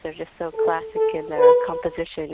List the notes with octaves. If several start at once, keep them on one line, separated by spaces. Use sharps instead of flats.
A4
A4
B4